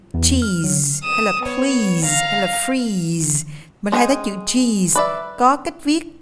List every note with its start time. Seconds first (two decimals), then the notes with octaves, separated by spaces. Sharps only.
0.14 E2
0.42 F6
0.64 F#3
1.04 D#6 E7
1.43 B3 C#5
2.05 F5 A#5
3.92 G#3 A4 B4 G5 G#5
4.96 B4 D5 E5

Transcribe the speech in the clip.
cheese hay là please hay là freeze mình hay thấy chữ cheese có cách viết